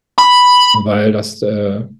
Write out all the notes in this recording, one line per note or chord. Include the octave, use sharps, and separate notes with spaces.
B5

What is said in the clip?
weil das äh,